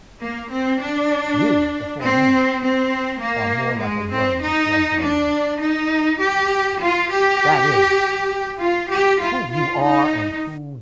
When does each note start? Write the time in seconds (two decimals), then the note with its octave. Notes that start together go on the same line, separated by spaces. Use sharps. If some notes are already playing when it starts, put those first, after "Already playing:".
0.21 A#3
0.51 C4
0.81 D4
2.02 C4
2.62 C4
3.21 A#3
3.82 G#3
4.11 C4
4.42 D#4
5.02 D4
5.60 D#4
6.20 G4
6.82 F4
7.10 G4
8.61 F4
8.91 G4
9.21 F4
9.50 F4
9.81 D#4